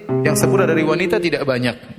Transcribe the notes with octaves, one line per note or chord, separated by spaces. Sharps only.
C3
G#3
C3
G#3
F3
F3
F3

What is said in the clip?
yang sempurna dari wanita tidak banyak.